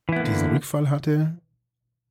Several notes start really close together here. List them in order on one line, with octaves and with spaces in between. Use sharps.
E3 E4 B3 A#3 D3